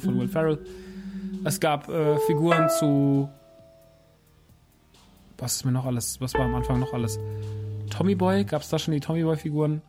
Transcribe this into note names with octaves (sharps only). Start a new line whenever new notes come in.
F#3 G3 F#4
A4
C#3 E4 C#5 E5
A#1 A4
G#2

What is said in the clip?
von Will Ferrell. Es gab äh, Figuren zu was ist mir noch alles, was war am Anfang noch alles? Tommy Boy, gab es da schon die Tommy Boy Figuren?